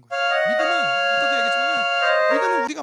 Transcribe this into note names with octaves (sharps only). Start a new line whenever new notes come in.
C#5 F5
D#5 F#5
C#5 F5
C5 D#5
A#4 C#5